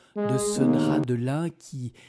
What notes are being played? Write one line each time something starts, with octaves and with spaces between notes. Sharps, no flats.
G#3
D#2 B3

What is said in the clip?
de ce drap de lin qui,